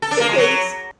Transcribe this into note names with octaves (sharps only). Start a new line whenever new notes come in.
A4
D4
A#3
G#3
F#3